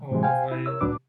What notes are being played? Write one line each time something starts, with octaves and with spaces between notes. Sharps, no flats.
A2 C3 E3 F#3 G#3
C5 F5 G5 G#5
E4
A#4 C#5 E6
C#2 A2 F#3 D4 B4 D6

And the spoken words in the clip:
ovaj,